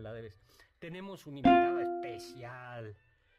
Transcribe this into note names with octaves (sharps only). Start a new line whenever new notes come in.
C4 F4 F5